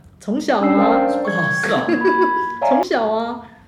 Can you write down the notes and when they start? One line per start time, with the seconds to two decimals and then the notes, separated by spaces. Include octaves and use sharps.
0.61 C#4 D4 E6 C7
0.77 A#4 C5 D5 F5 G5
1.25 C#6 G#6
1.83 A#3 G#6
1.98 B5 G#6
2.61 C#5 D5 E5 F5 G#5 A#5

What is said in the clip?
从小啊。哇，是啊。从小啊，